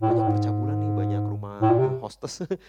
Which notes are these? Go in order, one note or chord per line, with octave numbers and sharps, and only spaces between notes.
A2
A#2
A2
G#2
A2
A#2
C3